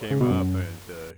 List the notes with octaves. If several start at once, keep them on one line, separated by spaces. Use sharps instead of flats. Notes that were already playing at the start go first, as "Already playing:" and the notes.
C#3
B2
F#2